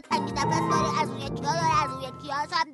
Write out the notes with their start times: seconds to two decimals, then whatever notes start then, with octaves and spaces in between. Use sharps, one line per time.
0.10 A#2 G3 A#3 A#5
0.40 C3 E3 A3 A#5
0.51 A#5
0.55 C6
0.70 C3 G3 A#3 D6
0.99 A#2 A3
1.29 E2 D3 F3 A#3
1.58 F2 C3 F3 C6
1.73 E6